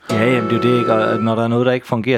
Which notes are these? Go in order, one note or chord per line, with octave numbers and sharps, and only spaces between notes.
E3 F#3 A4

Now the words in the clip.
Ja, jamen det er jo det ikke, og når der er noget, der ikke fungerer,